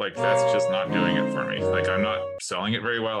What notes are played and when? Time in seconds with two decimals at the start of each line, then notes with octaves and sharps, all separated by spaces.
0.16 B2 G3 A#3 C#5
0.86 D3 F3 G#3 C4 D#4 C5
1.56 F#2 D#3 F#3 C#5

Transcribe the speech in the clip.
Like that's just not doing it for me. Like I'm not selling it very well.